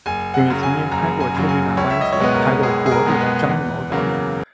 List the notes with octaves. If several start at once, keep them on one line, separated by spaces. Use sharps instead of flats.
F#1 G#5
F#5
F#2 C#3 F#3
G#5
F#1 A#5
G#5
F#2 C#3 F#3
G#5
C#2 C#5
E5
D#5
C#5
B2 G#3 B3 B4
A#4
C#2 G#4
G#4
A#4
B2 G#3 B3
B4
E2
C#3 F#3 A#3